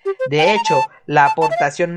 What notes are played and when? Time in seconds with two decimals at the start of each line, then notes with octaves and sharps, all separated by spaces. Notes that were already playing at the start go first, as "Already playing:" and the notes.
0.05 G4
0.20 C5
0.39 G5
0.46 A5
0.56 A#5
0.65 A5
1.26 A5
1.42 A5
1.51 E5
1.57 F5